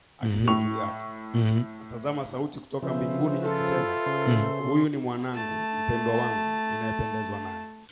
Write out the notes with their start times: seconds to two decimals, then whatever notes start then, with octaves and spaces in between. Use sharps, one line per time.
0.48 A2 C#6 F7
2.83 C#3 F3 B4 C5 E5
3.43 F4 A4
4.06 C#3 C6
5.33 A3 A5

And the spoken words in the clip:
akija juu yake. Mm-hmm. atazama sauti kutoka mbinguni ikisema mm. huyu ni mwanangu mpendwa wangu ninayependezwa naye